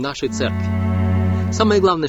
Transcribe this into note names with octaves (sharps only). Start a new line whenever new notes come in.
F#2 A3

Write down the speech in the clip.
нашей церкви. Самое главное,